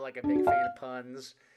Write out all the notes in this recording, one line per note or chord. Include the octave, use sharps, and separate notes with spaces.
D4
F#4
F5